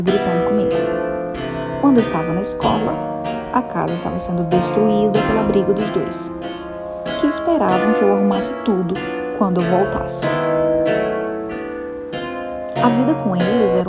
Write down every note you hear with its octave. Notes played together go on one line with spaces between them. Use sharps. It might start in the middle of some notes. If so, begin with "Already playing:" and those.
B2 G3 B3 E4
F3 A3 D4
C3 E3 A3 D4
B3 D#4 G4
D#3 F#3 A#3
F#3 A#3 D#4 G4
F3 G#3 C#4
D3 F3 A#3 D#4
D#3 G3 C4 F4
F3 G#3 C4 E4
F3 G#3 C#4
G#3 C#4 E4
B3 D4 F4
A#3 C#4 E4
F#3 B3 D4 F4
C#3 F3 A3 C#4
D#3 G#3 B3 E4
F#3 A3 C#4 E4
B3 D4 G4
G#3 C4 F4
C#3 F#3 A#3 D#4
B2 G#3 C#4